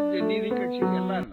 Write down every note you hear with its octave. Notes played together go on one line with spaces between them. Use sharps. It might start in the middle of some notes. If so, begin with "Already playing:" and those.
Already playing: D4
A3
B3
F#3